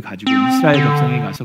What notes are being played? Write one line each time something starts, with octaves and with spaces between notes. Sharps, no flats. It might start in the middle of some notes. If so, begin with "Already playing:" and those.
C4
D3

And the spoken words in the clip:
가지고 이스라엘 백성에게 가서